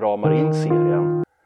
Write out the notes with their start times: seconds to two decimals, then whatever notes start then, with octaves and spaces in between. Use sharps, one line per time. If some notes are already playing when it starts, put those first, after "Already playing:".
0.24 D#3
0.70 F4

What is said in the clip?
ramar in serien.